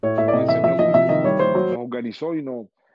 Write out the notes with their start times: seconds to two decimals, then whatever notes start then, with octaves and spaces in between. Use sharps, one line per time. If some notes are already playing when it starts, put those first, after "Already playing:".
0.03 A2 C#5
0.18 A2 E5
0.28 D5
0.33 C3 D#5
0.48 E3 E5
0.64 F3 E5
0.78 F3 D#5
0.94 C3 E5
1.09 D#3 D#5
1.24 G3 C#5
1.39 G3 C5
1.55 F#3